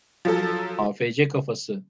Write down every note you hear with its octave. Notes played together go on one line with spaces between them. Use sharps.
F3 F#3 A4